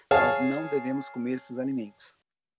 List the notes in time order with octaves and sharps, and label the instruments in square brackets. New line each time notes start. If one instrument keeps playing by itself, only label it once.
[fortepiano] G#4 C#5 F5 A5